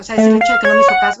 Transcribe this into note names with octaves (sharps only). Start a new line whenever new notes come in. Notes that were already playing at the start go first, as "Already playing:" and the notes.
A3
F5
C#5
F#5